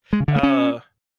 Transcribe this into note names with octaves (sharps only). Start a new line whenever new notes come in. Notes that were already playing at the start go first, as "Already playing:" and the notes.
G#3
C#3
D3
A3
C#4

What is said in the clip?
Uh